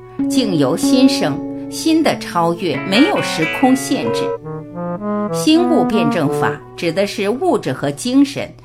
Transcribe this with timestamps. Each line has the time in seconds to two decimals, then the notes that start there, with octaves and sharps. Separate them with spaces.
0.19 C#4
0.83 C#4
2.74 C#3 E4
2.94 D4 G#4 A#4 C#5
3.16 F#3 C4 F#4
3.42 B3 E4
3.61 C#3 B6
4.03 A#4 C#5 B5
4.41 D#3
4.71 F3
4.97 G#3
5.29 E3
5.51 B3
5.91 A#3
6.22 D3